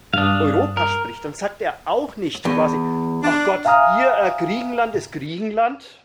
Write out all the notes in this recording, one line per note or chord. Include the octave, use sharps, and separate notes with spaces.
G2 D4 F5 D#6
A#4
E2
D4
E5 F5 G#5 A#5 D#6 F6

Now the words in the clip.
Europa spricht, dann sagt er auch nicht quasi, ach Gott, hier äh, Griechenland ist Griechenland